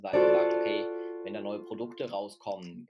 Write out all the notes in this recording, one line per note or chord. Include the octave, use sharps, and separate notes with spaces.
F4 F#4 A4 C5 D5